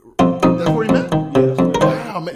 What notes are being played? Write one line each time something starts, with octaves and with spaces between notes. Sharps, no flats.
F2 F4
F2 D#4
D#3
F2
D#3
C3
F2
A#4
D#3 C5